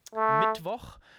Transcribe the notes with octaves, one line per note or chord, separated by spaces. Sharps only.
A3